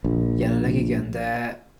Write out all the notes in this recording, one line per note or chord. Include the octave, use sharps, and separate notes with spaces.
A#1